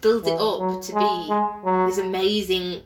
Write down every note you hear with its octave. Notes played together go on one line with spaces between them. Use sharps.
E3
F#3
G#3
G#3
F#3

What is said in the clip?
build it up to be this amazing